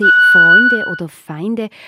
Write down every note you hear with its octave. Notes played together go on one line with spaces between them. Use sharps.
F#6